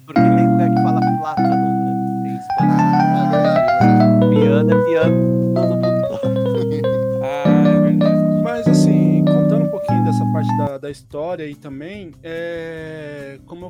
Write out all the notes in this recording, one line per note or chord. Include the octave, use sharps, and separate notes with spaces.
B2 G3 A#3 C#4 E4 F5
F#5
F#5
G5
B2 G3 C4 E4 F#5
F5
F#5
G5
C#3 F3 G#3 B3 D4 G#5
A5
F#5
G5
D5
D#5
E5
F5
A#2 G3 A#3 D#4 F#5
E5
B4
A4
A#4
B4
B2 F#3 B3 E4 C5
E5
D#5
D#5
C#5
A#2 G3 C4 C5
C5
B4
A#4
C5
E3 G3 A#3 D4 D5
D5
D5
D#5
D#3 F#3 B3 D4
D5
A#2 G3 B3 D4 G#5
A5